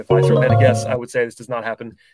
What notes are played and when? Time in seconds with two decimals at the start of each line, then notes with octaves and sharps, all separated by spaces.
0.10 C#3 F#4 A#4
0.23 A#4 C#5
0.30 A3
0.36 C5 D#5
0.50 A2 C#5 F5
0.68 A3